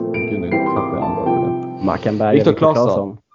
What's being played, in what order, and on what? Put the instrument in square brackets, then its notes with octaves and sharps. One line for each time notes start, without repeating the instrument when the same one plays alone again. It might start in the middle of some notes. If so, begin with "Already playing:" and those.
Already playing: [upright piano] A#2 F3 A3 C4
D7
E3 G3 C4 C7
C6
D6
A5
C3 F3 C4 G5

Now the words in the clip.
Oh, gud, nu tappar jag han bara för det. Mackenberg Viktor Claesson.